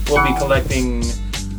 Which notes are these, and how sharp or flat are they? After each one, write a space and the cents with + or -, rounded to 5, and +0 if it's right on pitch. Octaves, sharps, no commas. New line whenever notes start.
E3 -20 F#5 +10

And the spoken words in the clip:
We'll be collecting